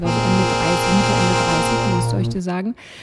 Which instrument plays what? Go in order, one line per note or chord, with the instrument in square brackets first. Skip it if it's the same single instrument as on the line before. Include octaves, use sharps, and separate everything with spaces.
[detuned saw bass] A#2 [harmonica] C4 G#4 A#4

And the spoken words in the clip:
war so Ende 30, Mitte, Ende 30. Und was soll ich dir sagen?